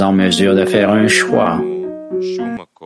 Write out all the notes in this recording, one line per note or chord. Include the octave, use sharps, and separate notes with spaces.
A#3
F#3
D#4
F#3
A#3
F#3
D#4
F#3
A#3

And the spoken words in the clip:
en mesure de faire un choix.